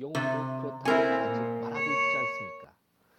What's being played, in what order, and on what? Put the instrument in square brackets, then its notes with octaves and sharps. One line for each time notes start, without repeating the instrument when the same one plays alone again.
[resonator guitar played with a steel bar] C3
[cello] C4 E4 [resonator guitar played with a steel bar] A#4 G#5
[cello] A#2
C#5